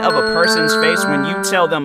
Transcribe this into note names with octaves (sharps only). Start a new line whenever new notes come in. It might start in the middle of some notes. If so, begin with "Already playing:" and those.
Already playing: A3
F#6
F#6
A3 G6
F#6
F6
F#6
G3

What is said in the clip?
of a person's face when you tell them